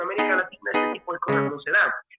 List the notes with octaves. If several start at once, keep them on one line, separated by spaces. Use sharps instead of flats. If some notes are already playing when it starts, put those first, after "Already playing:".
B3 D#4 G#4 B4 D#5
B3 D#4 G#4 B4 D#5
C#3 G#3 C#4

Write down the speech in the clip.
América Latina este tipo de cosas no se dan.